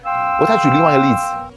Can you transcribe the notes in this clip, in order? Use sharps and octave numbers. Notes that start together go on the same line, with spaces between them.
F5 G5 C6 E6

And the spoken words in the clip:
我再举另外一个例子，